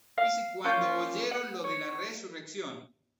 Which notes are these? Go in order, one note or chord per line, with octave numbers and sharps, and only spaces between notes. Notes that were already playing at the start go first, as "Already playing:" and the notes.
F5
A#3 C#4 F4 G6
F#5
C#5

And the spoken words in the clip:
Dice, cuando oyeron lo de la resurrección